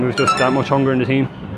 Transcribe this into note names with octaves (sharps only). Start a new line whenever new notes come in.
F6
E6
A6